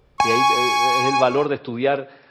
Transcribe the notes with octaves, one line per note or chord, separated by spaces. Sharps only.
G#5 C#6